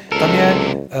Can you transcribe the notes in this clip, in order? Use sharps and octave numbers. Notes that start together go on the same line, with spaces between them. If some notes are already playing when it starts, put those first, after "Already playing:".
C#2 C3 A4 A#4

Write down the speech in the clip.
tam je,